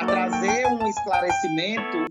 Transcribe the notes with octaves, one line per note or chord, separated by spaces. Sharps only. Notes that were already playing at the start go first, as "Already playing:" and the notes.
Already playing: F#3 A#3 D#4 F#4 A4
D5
G5
G5
G#5
A5
G#5
G5
G5
B3 E4 A4 C#5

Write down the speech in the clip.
a, trazer um esclarecimento